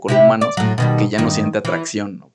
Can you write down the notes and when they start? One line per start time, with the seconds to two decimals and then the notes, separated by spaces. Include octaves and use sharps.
0.08 C3 E4 G4
0.41 D5
0.57 A2 F#3
0.78 B2 D#3 G3
1.18 G2 D#3
1.65 E3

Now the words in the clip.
con humanos que ya no siente atracción, ¿no?